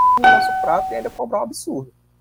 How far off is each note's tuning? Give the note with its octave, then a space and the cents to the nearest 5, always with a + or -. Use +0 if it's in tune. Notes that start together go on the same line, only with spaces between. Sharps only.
F#5 +35